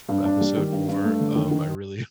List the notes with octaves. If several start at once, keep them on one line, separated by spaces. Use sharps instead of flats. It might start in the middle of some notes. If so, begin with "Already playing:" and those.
G2
D4
G3
D#3
G2
G2
A3
D3
D#3
D#3